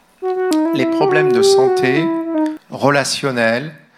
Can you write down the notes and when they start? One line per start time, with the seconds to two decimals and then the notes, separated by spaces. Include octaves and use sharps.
0.22 F#4
0.36 F#4
0.51 D#4
0.65 E4
0.79 E4
1.01 G4
1.09 F#4
1.38 G4
1.67 F#4
1.97 E4
2.25 E4
2.34 D#4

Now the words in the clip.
Les problèmes de santé, relationnels,